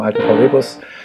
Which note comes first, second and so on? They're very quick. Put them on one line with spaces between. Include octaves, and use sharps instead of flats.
A#4 C5 D4